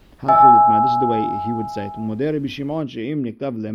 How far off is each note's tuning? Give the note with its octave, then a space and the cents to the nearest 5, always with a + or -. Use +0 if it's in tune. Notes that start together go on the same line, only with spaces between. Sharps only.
E5 -10 G#5 +0 E6 +0